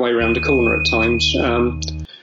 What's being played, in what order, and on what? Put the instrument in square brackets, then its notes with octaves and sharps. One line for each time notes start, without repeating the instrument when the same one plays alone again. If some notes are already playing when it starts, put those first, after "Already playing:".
[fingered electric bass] D#2 [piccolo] D#7